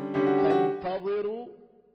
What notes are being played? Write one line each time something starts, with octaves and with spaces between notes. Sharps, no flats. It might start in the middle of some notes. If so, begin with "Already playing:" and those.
Already playing: D3 G3 C#4
D3 G3 C#4 G4
F#4
G4
F#4